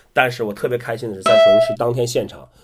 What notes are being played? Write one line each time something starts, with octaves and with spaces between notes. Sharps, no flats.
E5